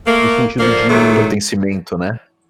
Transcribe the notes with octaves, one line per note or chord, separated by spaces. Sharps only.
A3 A#3
A#2 D3 F3 A#3 D4
G#2 D#3 F#3 A3 E5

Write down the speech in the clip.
no sentido de, Pertencimento, né?